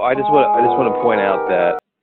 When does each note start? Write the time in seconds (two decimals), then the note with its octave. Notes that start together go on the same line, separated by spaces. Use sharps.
0.15 G#3
0.34 G#4
0.54 A#2
0.65 B3
0.83 D#3
1.00 C#6
1.14 A#4
1.28 G4
1.47 F#5
1.60 E5